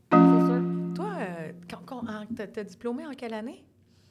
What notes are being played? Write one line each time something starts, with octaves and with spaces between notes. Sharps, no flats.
F3 A3 C#4 F4